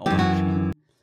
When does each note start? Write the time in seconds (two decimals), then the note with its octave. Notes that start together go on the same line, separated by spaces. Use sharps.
0.06 F#2 E3 G4
0.19 F#4